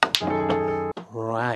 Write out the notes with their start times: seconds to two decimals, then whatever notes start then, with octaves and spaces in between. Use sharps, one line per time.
0.20 F#2 D#3 G#4
0.30 A4
0.40 G#4
0.49 A4
0.59 G#4
0.68 A4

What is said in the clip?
Right,